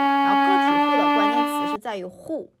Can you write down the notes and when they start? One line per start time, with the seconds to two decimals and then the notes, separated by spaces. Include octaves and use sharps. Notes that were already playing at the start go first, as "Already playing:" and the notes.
Already playing: C#4
0.68 D4
1.35 D4